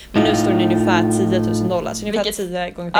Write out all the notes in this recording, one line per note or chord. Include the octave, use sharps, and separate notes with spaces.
A2 D#4 F4